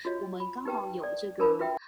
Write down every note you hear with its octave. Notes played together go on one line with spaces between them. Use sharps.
F4 F#4 C#5 D#5
B5
D#4 G4 B4 G5 A5
A4 D5
D4 A4 A#4 A5 B5
F4 F#4 B4 E5 G5